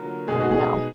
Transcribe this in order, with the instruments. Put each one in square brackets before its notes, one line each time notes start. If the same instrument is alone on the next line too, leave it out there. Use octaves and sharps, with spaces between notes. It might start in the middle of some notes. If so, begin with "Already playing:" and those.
Already playing: [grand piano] D3 F#3 A#3 F4 [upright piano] A#4
[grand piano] B2 G#3 B3 D#4 [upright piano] G#4
[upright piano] F#4
G#4